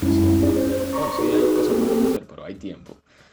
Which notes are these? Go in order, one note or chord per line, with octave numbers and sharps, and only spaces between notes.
F#2 G#3 C#4 E4
C#4 D#4 G#4 D5
C#4 C5
D5 A#5 C#6
D#4 F#4 G#4 B4
A#3 C4 G4 A4